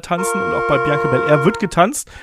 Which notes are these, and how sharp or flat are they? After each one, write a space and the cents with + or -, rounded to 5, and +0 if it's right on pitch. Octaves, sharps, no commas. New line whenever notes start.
F4 +0 A#4 -15 C#6 -35